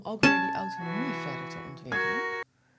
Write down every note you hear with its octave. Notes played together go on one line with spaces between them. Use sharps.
C#4 A5 G#6 D#7
E3 F#4
F#4 A#4 G#6